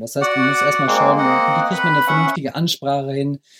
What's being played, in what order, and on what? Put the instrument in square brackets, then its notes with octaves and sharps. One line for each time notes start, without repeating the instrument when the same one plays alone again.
[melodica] F#4 D5 F#5
G#3 A#3 C4
A#3 C4 D#5 F#5
B4 B5
C#4 E5 F#5